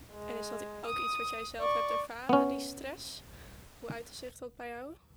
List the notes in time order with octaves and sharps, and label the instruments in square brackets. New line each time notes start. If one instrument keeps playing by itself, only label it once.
[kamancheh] G#3
D#6
D5 C#6
[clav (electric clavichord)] B3 C#4